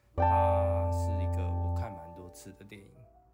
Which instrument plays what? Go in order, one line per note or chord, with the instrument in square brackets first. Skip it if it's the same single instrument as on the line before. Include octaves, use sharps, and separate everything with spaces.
[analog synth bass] F2 [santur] D5 G5 A5